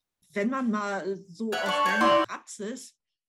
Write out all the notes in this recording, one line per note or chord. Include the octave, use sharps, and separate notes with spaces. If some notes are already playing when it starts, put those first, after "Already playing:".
C#5 E5 F#5
D4 C#6
C#5 G6
E4 F#4 D5 C6